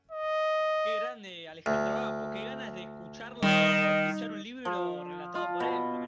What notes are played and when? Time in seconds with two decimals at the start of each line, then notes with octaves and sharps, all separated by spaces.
0.11 D#5
1.66 D2
3.42 D#3 G3 D#5
4.65 F3
5.35 F4
5.60 B2